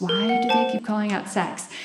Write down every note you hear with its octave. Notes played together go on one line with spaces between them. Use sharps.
A#4
F#5
C5 A5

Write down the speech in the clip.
Why do they keep calling out sex?